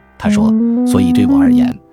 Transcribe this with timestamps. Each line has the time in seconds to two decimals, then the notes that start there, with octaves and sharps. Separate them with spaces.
0.25 G#3
0.42 A3
0.60 A#3
0.77 B3
1.29 C#4
1.46 B3